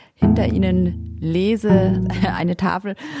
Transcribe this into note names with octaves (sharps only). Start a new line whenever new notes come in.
E2 A2
A1 F#3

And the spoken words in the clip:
hinter Ihnen lese, eine Tafel.